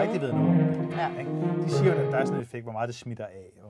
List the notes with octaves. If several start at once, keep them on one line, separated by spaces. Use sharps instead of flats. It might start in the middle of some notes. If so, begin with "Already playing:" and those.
Already playing: D#4
C3 D#3
F3
D#3
F4
D#3
F3
C#3 G#4
F#3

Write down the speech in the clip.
rigtig ved noget om det, Ja. ikke? de siger jo, at der er sådan en effekt, hvor meget det smitter af, hvor